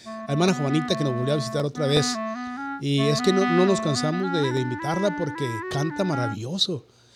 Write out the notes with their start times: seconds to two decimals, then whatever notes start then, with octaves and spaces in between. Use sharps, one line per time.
0.06 A3
0.27 A3
0.48 B3
0.69 B3
0.89 A3
1.74 B3
1.94 B3
2.15 A3
2.35 B3
2.57 C#4
2.98 A3
3.19 B3
3.41 B3
3.68 A3
3.95 B3
4.12 B3
4.24 C#4
4.43 E4
4.51 D4
4.79 E4
5.07 D4
5.27 D4
5.35 E4
5.63 F#4
5.90 D4
6.12 C#4